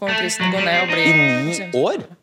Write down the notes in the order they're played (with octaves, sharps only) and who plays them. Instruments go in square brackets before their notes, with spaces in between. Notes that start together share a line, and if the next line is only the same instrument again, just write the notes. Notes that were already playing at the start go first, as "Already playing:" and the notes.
[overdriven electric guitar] A3
F#3
G3
C4
D#4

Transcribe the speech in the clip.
kommer prisen til å gå ned. og bli... I ni år?